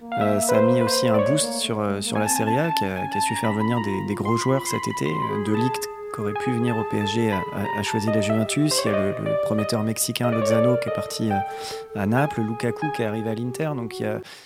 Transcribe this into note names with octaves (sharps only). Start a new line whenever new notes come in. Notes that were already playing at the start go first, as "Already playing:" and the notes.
Already playing: A#3
F5
E5
B4
C5
B4
C5
D5
A3 C#5
A#3
A3
G#3
A#3
G#5
C4 A5
G#5
C#4 A5
A5
G#5
A5
A#5
B5
B5
F4 A#5
C6
B5
B5
C6
B5
B5
F#4 C6
B5
G#4
G#4 A5
G#4
G#5
A5
A4 A5
A4
B5
G#4
G4 A#5
A5
D#5
E5
C5
C#5
D5
D#5
D5
D#5
G#4 D#5
D5
A4 C#5
D5
A#4
A4 D#5
G5
G#4 G#5
G#5
G4
F#4
F#4